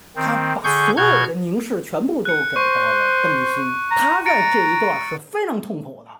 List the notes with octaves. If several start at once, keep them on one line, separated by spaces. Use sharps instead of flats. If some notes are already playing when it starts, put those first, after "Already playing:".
D#3 C4
D3 G#4 C#6 G6
B2 F#4 C#6 F6 G6 G#6
F#6 C#7
C5 C#6
A#5
A#5 A6 C#7 D7